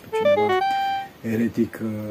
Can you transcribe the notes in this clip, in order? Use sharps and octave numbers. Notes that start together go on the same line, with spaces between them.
A4
D5
G#4
F#4
G5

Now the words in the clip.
pe cineva eretic